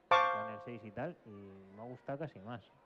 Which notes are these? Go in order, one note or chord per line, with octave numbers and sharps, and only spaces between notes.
C5 F5 A5 C#6 D6